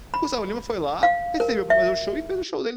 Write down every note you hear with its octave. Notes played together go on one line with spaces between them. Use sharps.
B5
F5
A#4
E5